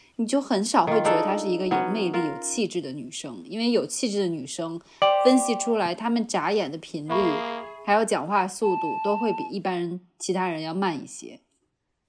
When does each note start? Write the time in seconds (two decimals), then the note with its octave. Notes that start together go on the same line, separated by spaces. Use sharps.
0.87 D#3 F4
1.05 D4 D#4 G#4 A4
1.71 F#3 B3 C#4
2.14 F4 A#4
5.02 G4 C5 D5
7.09 A#3 G#4 E5 B5 C#6
8.62 A5